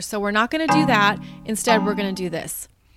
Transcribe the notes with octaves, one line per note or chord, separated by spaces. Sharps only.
D3 F#3 B3 D4 G#5
F#3 B3 D4 A5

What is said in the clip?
So we're not going to do that. Instead, we're going to do this.